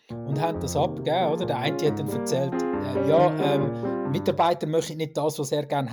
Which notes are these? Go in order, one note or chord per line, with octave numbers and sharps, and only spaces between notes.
A#2
G#3 D#4 G#4
F2
C3 D#3 A#3
C3
F3 A#3 F4 G#4
A#2
G#3 C#4 F4
G#2
G3 A#3
F3
C4 F4 G#4
G2
G3 C#4
D#3
G3 C#4 F4 G#4
A#2
G3 C4 F4
G2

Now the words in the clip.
und haben das abgegeben, oder? Der eine hat dann erzählt, äh, ja, ähm, Mitarbeiter möchten nicht das, was er gerne